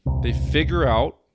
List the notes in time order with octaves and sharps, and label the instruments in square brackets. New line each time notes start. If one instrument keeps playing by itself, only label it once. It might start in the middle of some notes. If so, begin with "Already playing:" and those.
[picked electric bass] D#1 C2